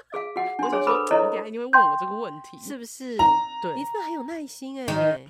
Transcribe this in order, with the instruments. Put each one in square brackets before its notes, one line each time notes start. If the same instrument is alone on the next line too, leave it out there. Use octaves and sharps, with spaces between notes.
[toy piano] G#4 F5
F#4 F#5
D4 C6
G#4 C#5
A4 B4 C5 B5 D6
E4 A4 C#5 D#5 A#5
[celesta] G5 C6 G6
[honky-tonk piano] A#5
[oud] D#3